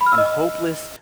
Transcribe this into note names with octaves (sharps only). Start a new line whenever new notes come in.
B5
F6
E6
D#5